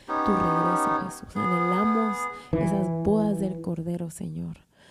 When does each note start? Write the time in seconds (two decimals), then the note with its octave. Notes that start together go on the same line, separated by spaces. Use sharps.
0.08 B3 C#4 D#4 G4
1.35 B3 G#4
2.53 E3